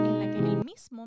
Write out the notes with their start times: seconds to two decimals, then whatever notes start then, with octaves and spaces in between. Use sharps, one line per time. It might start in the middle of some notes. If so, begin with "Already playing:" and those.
Already playing: B2 G#3 D#4
0.36 C3 E3 G#3